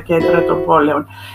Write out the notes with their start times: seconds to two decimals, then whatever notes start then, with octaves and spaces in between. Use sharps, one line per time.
0.20 E4 F#4 A4 C5